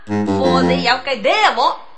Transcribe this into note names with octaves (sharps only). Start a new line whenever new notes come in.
G#2
G2
F2
F2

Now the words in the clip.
否则要给大王